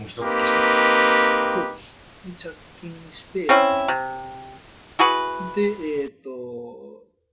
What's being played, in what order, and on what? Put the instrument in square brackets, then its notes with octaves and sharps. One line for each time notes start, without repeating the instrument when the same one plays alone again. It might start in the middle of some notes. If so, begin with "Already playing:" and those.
[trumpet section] A#3 C4 D#4 G4 B4
[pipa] C4 C#4 E4
C3
E4 F#4 G#4 B4